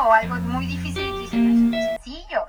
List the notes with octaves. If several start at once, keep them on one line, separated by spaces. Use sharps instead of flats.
F2
G4
A#3
E5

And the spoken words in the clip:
O algo muy difícil y tú dices, no, eso es muy sencillo.